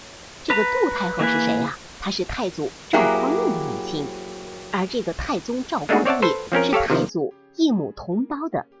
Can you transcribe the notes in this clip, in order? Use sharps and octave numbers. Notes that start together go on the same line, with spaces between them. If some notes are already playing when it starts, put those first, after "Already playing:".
B4 A#5
E3 A#3 G#4 B4
F#3 A#3 E4 G4 G#4
G#3 A3 D4 D#4 F#4 G#4
C4 C#5 D5 E5 F#5 A5
A4 B4 C5
F3 C4 C#4 A#4
G4 A4 C#5 F5
C3 D#3 F3